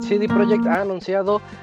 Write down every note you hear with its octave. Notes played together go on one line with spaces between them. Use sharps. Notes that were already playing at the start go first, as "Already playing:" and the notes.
Already playing: A#3
A#3